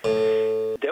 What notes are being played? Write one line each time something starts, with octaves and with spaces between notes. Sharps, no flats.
A2